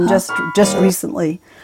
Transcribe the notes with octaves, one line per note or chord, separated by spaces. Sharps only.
B5 C#6 F6
D#2 G3 D#4
B4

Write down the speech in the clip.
And just just recently,